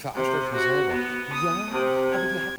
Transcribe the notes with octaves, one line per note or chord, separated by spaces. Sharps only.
C3
F#4
B3
D#6
C3
G#6